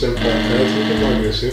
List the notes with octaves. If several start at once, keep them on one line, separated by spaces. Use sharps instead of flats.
A2 D#4